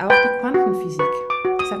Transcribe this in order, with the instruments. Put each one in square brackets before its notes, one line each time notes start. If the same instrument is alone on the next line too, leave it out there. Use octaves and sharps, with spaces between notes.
[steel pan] B4 G5
F#4
B4 C#6
D6
F#4
D#6